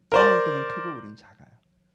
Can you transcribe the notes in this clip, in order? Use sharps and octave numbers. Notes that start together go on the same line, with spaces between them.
A#4 C5 D5